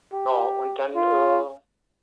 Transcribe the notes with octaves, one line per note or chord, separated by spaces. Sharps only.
G4
F4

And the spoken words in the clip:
Ja, und dann, äh,